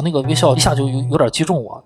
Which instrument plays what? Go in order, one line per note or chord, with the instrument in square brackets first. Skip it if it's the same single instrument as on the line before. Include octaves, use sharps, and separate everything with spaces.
[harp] B2